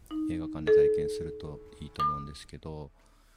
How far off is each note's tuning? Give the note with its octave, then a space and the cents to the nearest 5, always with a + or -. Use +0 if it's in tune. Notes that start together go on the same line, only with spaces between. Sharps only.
D#4 +0
A4 -40
D6 +40